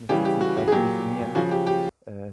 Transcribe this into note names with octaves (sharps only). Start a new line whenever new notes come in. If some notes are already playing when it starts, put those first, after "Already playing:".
C#3 E3 G3 G4
G4
F#4
F#4
G#4
A#2 F#3 G4
C#3 F3 F#4
G4
G4